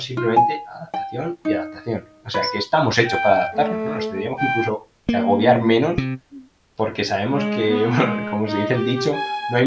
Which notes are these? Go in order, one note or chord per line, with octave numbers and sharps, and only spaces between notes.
F4
G#5
G5
D#4
B4
G5
A3
G5
A#3
C3
G#3
B3
G#3
D#4
G4
G#5